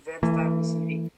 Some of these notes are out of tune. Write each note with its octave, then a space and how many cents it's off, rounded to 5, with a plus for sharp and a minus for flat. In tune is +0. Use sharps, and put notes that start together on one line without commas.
E3 +0 A3 +45